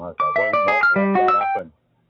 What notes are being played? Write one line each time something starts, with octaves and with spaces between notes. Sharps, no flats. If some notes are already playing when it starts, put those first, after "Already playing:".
D6
E5
D5
G#4
F6
G3
F#4
E6
G5